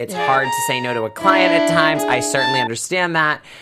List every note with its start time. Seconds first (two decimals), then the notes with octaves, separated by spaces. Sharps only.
0.14 G#4 D5
0.44 A#5
1.19 D4 E4
1.96 G#4
2.36 A5